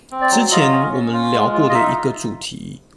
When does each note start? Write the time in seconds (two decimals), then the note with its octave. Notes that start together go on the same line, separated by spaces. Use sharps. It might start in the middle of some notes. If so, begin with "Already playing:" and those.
0.11 C4
0.22 D5
0.31 F#3
0.52 F4 D#5
0.72 C#4
0.93 C#4
1.13 F4
1.33 G#3
1.54 F4
1.69 D#5
1.74 D#4 E5